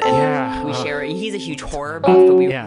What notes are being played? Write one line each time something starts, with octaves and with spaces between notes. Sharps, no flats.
C4 A4
F#3 C#4